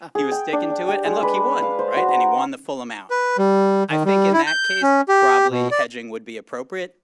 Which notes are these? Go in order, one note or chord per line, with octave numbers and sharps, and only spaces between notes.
G#4
G5
D4
D4
G4
G#3
B4
F5
C5
F#4
A#5
B4
G3
D#3
G3
E4
G6
C#4
G4
B2
D5